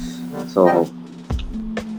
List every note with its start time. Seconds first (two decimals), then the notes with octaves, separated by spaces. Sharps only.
0.28 D#2 D3 G3
0.65 D3 G3 D#5 G5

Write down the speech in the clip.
そう。